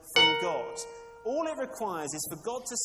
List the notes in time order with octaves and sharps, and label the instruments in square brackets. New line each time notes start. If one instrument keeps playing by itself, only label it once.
[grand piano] A#4 A#5 [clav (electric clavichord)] F#5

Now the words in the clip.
from God. All it requires is for God to